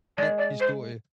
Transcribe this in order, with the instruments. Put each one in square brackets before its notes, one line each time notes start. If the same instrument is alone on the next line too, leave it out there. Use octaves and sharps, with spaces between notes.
[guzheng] G#3 [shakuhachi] D5
[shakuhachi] D5
C5